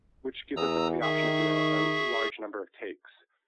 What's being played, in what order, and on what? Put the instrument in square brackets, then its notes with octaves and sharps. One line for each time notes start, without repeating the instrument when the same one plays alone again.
[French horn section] E2 [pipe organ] A#5 D#6 E6
[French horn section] D#3 [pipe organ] G#4 E5 C#6